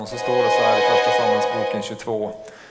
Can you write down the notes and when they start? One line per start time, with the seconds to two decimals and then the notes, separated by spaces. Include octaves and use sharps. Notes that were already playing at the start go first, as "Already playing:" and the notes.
0.14 B4 C5 D#5 F#5 G#5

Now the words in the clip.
Och så står det så här i första Samuelsboken 22.